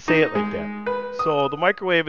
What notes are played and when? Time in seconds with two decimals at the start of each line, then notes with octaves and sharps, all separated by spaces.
0.08 D#4
0.35 G#3
0.86 B4
1.19 D#6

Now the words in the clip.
say it like that. So the microwave